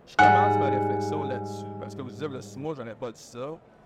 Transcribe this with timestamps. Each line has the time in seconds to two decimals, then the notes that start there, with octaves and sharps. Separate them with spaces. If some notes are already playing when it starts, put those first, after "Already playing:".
0.19 G#2 G3 F#5 G#5